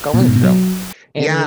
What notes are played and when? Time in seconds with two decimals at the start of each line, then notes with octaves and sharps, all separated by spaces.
0.14 A#2
0.21 B2
0.28 G#2
0.36 B2
0.43 F#3